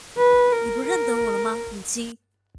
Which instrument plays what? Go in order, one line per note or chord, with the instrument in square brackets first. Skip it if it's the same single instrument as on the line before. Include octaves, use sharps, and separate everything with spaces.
[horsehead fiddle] B4
A#4
A#4